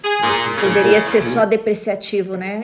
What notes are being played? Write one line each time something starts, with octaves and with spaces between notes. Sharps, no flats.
G#4
A#2
C#3
E2